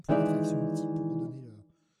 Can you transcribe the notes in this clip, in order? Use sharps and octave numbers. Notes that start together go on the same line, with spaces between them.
D#3 E3 G#3 D#4 D5 E5